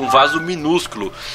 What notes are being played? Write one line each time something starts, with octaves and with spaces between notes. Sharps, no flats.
G5
D6
C#6
F#6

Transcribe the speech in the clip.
um vaso minúsculo.